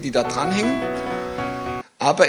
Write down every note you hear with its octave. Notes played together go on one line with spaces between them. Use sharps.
F#4
B2 A4
F#4
B2
E4
F#3 B3
C#4
F#3 B3
B2 C#4
B2